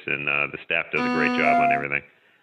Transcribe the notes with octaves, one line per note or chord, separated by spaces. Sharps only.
B3
F5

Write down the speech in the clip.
And uh, the staff does a great job on everything